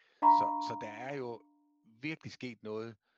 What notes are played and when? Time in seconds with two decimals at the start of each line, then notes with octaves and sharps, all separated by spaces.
0.22 D4 D#5 F5 A#5 B5 C#6